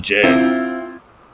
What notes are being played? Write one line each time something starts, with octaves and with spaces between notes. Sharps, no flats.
C4 E4 F4